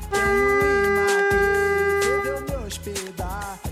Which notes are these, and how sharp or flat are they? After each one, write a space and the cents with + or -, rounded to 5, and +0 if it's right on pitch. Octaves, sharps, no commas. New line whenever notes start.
G4 +35